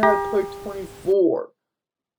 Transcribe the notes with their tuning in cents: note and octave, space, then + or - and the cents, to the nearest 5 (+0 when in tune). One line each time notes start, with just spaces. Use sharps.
G4 +30 A#5 +35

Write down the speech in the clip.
have play 24.